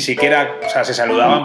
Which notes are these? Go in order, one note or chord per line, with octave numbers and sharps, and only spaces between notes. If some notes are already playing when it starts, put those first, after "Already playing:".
A4 B4 D5 F#5 B5
E5 F5
C4 F4
E3 A3 A#3 D#4